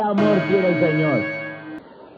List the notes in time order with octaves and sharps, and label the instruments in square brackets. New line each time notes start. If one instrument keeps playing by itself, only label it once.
[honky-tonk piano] A2 D#3 [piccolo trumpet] C#5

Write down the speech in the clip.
amor tiene el Señor.